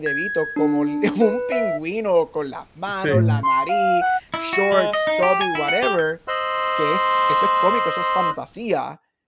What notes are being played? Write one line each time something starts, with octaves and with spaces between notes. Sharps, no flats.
G#6
D4
B4
E5
A2
C6
F5
F#5
E4
F#4
G#3
D#5
D#4
G4
G#5
E4
F#5
G4
G6
C5 D#5 C6 E6 F#6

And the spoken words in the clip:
DeVito como un pingüino con las manos, la nariz, short, stubby, whatever, que es, eso es cómico, eso es fantasía,